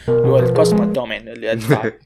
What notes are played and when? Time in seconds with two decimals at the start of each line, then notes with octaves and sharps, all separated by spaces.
0.08 B2 A#4
0.24 B2
0.39 F3 B4
0.55 F3 G#4
0.72 G#3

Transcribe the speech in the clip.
اللي هو ال cost مال ال domain اللي أدفع.